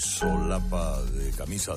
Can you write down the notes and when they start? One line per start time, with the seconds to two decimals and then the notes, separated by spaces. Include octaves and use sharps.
0.21 D#1 F#3 G#4 G#5